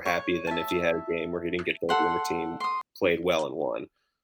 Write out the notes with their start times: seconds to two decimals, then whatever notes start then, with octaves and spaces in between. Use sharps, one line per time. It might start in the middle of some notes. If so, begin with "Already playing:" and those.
0.06 C#5
0.47 E5 A5
1.89 A4 F#5 C6
2.60 C6 D#6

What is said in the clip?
happy than if he had a game where he didn't get 30 and the team played well and won.